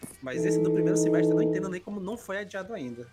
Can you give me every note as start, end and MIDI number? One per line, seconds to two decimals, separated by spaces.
0.35 1.77 52
0.35 1.77 63
0.35 1.77 69